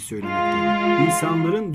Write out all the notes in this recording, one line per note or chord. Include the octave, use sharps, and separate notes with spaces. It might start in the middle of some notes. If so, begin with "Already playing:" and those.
G#3 F4